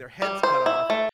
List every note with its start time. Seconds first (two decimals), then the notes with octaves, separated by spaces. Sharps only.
0.22 G3
0.43 C5
0.66 E4
0.90 A3